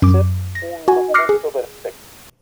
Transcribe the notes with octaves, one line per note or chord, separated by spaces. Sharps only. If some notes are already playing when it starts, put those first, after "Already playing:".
F#2 D6
A#6
F#4 G#5
D6 F6 F#6 A#6 C7 C#7
G#4